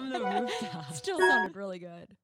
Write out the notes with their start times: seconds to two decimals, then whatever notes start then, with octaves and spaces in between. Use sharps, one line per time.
0.20 B4 F#5
1.19 F#4 E5 A#5 G#6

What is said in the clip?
From the rooftop. Still sounded really good.